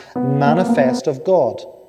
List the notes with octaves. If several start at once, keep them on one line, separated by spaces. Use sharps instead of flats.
B3
A#3
A#3
B3